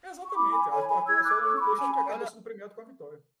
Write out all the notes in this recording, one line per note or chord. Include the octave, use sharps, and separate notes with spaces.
C#6
E4 B5 D6
G#5 B5
A4 C#5 G#5 B5
G#5 B5
E4 E6 G#6
D6 F#6
A4 C#5 C#6 E6
C#6
B5 D6
C#4 G#5 B5
G#5 B5